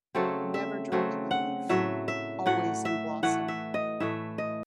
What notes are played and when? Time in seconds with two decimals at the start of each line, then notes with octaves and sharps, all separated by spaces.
0.15 C#3 F#3 A3 C4 A4
0.54 E5
0.92 C#3 F#3 A3 C4
1.31 F#5
1.69 A2 F#3 A3 E5
2.08 E5
2.46 A2 F#3 A3 F#5
2.85 E5
3.23 A2 E3 A3 F#5
3.48 E5
3.74 D#5
4.00 A2 E3 A3 E5
4.38 D#5